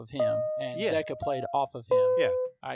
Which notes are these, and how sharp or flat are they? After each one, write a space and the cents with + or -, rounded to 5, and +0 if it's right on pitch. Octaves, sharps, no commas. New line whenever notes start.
D#5 -15
F5 -20
B4 +45